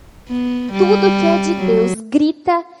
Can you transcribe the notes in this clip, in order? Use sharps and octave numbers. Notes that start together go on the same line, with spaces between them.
B3
G3
F#3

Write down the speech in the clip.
Tudo que é de Deus grita